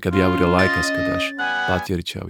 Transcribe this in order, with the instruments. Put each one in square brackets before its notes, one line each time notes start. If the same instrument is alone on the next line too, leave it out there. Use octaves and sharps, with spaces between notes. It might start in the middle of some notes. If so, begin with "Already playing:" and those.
[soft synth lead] C#4 [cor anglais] F4
[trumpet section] D#5 [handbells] A6
[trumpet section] G3 B3 G#5 [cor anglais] F#5